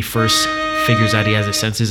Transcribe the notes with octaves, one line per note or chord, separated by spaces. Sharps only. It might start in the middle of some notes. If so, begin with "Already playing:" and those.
D#4 D#5